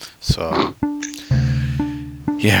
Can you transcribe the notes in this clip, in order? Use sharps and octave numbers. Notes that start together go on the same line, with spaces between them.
D4
D2 C3
D4
D4